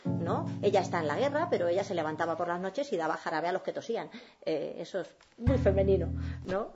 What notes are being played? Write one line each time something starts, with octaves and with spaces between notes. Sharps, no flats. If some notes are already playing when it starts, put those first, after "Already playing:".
F#2 A2 C3 F3 A3 C#4
E2 B2 A3 C#4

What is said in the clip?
¿no? Ella está en la guerra, pero ella se levantaba por las noches y daba jarabe a los que tosían. Eh, eso es muy femenino, ¿no?